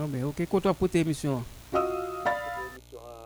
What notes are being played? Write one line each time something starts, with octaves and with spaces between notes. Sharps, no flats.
F4 F#4 D#5 F5 D#6 E6
D5 F5 B5 A6